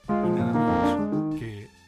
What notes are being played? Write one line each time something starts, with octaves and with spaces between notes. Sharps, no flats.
G#3 F4
F3
A#2
D#3 A#3
F2
D4
G#3
D#3